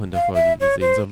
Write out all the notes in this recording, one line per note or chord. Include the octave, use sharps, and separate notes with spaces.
F5
E5
C#5
C5